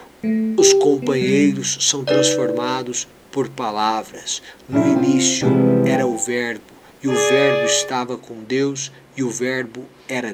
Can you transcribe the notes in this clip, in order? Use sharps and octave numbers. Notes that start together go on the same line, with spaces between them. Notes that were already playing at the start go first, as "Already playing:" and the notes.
A3
G4
B3
G3
D#4 B4 D5
C#3 F#3 D4 E4
C4 F4
C3 E3 F3 G3 G#3 B3
G5
G#4 D5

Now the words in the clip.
os companheiros são transformados por palavras. No início era o Verbo, e o Verbo estava com Deus, e o Verbo era